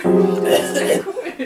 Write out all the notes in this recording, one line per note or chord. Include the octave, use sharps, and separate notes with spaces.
F3 F#3 G#3 C4 G4 G#4